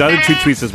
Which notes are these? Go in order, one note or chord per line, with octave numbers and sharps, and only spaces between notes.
C#4
D#4
F#4